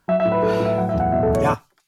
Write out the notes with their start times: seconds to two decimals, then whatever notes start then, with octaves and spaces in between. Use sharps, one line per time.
0.08 F#3 E5
0.20 E5
0.25 A2
0.32 B4
0.42 A2 A4
0.54 B4
0.59 A2
0.65 E5
0.78 F#3 F#5
0.89 E5
0.94 E2
1.00 F#5
1.12 B2 E5
1.23 A4
1.29 E2
1.34 C#5